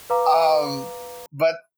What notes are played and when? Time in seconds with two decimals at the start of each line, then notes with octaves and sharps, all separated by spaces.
0.10 B4 F5 A#5 D6